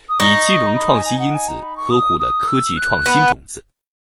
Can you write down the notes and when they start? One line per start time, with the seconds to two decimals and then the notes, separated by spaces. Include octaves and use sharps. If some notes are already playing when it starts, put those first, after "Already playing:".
0.09 D#6
0.19 D#4 C#6
0.67 A#5
0.77 B5
0.91 G#5
1.05 G#5
1.19 F#5
1.34 G#5
1.48 A#5
1.63 B5
1.77 C#6
1.91 D#6
2.20 D#6
2.48 E6
2.77 F#6
3.06 B3